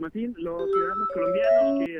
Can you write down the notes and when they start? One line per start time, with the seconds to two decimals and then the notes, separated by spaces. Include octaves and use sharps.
0.59 G4
0.73 E6
1.10 C#5
1.26 C#5
1.44 E5
1.61 C#4